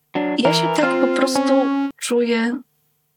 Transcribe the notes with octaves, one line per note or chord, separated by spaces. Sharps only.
F#3 D4
E3 A#4
C4 F4
C#4